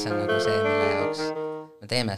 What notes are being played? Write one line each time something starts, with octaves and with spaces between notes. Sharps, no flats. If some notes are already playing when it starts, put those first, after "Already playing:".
Already playing: G#2
F3
A3
A3
D4
G#3
D#3
D#3
D#3